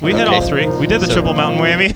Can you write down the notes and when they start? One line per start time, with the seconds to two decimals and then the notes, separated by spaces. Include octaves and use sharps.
0.03 C2 A#2 F3 A#3 D#4 D#5
0.23 G#4
0.40 C5
0.59 C2 A#2 F3 A#3 D#4 A#4
1.17 C2 A#2 F3 A#3 D#4